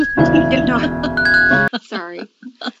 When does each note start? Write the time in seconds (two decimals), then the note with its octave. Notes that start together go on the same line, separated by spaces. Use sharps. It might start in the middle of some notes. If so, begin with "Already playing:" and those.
Already playing: G#6
0.17 E1 D2 C#3 E3
1.17 F#6
1.25 G#6
1.34 F#6
1.50 C#3 G#3 C#4